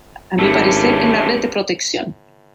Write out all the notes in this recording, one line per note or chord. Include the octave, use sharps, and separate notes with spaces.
G#1 G2 A3 C#4 G4